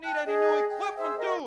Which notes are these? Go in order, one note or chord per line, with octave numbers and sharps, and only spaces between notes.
G5 A5 F#6
G#4 D#5
G5
G#4 C5 E5 E6
A#4 D#5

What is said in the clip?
need any new equipment, do